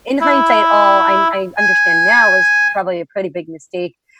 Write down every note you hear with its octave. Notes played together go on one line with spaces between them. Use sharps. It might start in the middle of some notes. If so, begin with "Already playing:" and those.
E4
G#5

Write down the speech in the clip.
In hindsight, all I, I understand now was probably a pretty big mistake.